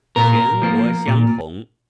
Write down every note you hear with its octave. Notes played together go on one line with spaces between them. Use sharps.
A#2 A#4
F3 A#3
A#2